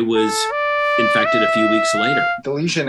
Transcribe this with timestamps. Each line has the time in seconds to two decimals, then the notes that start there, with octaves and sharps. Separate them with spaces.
0.15 A4
0.51 D5
1.25 E5
1.98 F5